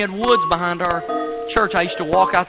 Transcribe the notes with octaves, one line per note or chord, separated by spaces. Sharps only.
F#4 B5 C#6
F4 A4 C5 F5 F#5
C#4 D#4 A#4 E5 F5 D#6
A4
A#4 C#5 D5 E5
D4 C6 D6